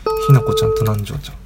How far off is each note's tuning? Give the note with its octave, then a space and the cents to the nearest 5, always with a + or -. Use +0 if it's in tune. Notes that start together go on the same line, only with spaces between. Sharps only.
A4 +0 D#6 +30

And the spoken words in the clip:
ひなこちゃんと南條ちゃん。